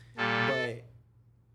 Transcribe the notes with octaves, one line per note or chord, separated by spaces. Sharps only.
A#2 G3 A4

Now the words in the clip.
But